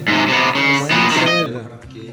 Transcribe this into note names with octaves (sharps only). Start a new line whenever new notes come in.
G#2 C3
C3 B3
C#3
A#2 B3
C3 D#3
D#5